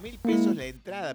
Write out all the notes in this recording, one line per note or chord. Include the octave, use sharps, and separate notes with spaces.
G#3 A#3 E4